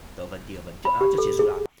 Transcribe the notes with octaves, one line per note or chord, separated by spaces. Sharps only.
B5
G4
A4
G#4